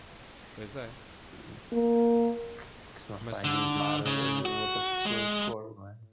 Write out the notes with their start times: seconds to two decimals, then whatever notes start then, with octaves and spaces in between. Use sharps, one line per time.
1.73 A#3
3.45 D3
4.06 C#3
4.45 F#4
5.05 G#3